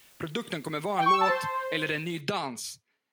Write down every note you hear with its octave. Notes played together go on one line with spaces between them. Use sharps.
G5
C#6
E6
A5
C5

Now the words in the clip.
Produkten kommer vara en låt, eller en ny dans,